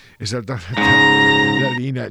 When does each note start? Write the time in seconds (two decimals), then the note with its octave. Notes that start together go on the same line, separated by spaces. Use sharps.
0.77 G#2 C#3 A#5